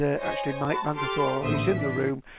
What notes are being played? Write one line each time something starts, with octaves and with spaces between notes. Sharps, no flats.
C5 C#5 D#5 G#5
F#4 A5
G4 A4 A5 C6 D6 F6
A1 A#2 D3 C5 E5 D#6
E3 D4 B6